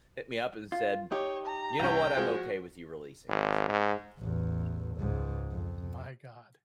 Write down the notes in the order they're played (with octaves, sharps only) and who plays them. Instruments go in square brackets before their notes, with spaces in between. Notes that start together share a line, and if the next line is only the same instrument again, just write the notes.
[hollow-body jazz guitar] F4
[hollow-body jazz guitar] D#4 G4 [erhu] C#5
[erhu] A#5
[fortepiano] C2 C#4 [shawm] G5
[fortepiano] F3 G#3 [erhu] F#4
[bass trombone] G#1
G#2
[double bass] A1 E2
C#2 G#2
F2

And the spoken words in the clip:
hit me up and said, "You know what? I'm okay with you releasing this." My God.